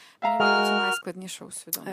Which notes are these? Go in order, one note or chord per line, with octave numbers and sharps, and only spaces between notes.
E5 F5 A#5
G#3 F#4 A#4 F6